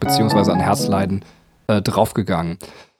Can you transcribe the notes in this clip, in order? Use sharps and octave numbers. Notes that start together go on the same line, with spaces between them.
C#3 F#5
E3 G#3 B3 A5
C#3 G#5
E3 G#3 B3